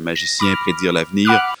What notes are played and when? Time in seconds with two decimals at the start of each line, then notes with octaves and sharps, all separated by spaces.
0.15 A#6
0.40 B5 D6 F6
1.25 F#5 B5 D6 F6 F#6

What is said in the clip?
magicien prédire l'avenir.